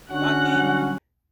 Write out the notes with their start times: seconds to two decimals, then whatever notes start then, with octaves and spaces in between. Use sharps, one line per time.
0.10 D3 C#4 F#4 F#5
0.54 C#3 F#3 G3